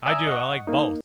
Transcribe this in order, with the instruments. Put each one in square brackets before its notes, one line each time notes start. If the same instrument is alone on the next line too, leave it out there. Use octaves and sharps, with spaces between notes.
[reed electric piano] D5 E5 G#5 A#5 D#6 E6
D#5 F#5 C#6
A#3 D#4